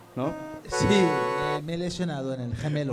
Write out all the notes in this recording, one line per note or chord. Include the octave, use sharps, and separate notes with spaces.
D#4
F#4 A4 B4 C#5 F#5 C#6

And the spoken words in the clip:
¿no? Sí, me, me he lesionado en el gemelo.